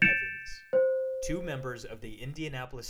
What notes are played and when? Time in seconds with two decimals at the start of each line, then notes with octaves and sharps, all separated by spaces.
0.02 G6 A6 C#7 D7 E7 F7
0.73 C5